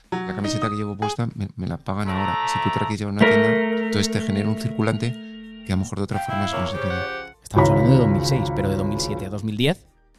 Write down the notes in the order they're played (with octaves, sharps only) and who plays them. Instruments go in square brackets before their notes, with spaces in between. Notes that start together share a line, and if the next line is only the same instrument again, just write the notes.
[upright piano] F#3
D#4
D#6
G#4
[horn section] F3 A3 D5 E5 A#5
[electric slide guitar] A3 A#4
[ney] F5 [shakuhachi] G5
[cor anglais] E4 [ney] F5
[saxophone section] E2 A#2 A#3 [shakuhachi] C#5
[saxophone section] C#3 [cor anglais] G4 [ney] C5
[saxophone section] C#3 F3 F#5
[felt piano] G#1 C#2 E3 C#5 A#5 B5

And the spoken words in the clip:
la camiseta que llevo puesta, me, me la pagan ahora. Si tú te la quieres llevar a una tienda, entonces te genera un circulante que a lo mejor de otra forma es más difícil. Estamos hablando de 2006, pero de 2007 a 2010